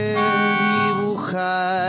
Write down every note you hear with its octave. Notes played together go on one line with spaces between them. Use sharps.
G4 F#5 C#6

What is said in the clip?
dibuja